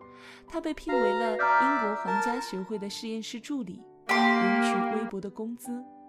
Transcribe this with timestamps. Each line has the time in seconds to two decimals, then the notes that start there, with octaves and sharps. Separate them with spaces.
0.89 F#4 B4 F5 A#5
1.39 D5 E5 A#5 F6 G6
2.07 A#4 A5
4.09 A#3 G4 C6